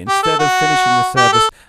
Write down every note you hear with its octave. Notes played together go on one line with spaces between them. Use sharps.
G4
A4
F#4
G4
A4